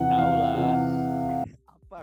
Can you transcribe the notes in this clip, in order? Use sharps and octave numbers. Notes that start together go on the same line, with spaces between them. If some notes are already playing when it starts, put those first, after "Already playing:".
Already playing: E2 C3 E3 F#5
E2 F5
C3 E3